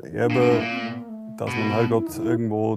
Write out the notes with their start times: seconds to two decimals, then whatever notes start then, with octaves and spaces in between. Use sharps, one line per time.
0.11 D#4
0.21 D4
0.31 A#2
0.41 A#2
0.51 A2
0.60 A#2
0.70 C4
0.80 A3
0.90 B3
0.99 A#3
1.09 A3
1.47 B2 A#3
1.86 B3
1.96 E4
2.06 D#4
2.16 E4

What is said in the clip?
Erbe, dass man dem Herrgott irgendwo